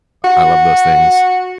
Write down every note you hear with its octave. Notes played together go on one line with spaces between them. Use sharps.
F#4